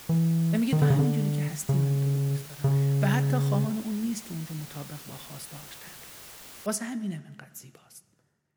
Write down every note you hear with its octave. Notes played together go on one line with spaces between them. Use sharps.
E3
D#3
D3
C#3
D3
C#3
C#3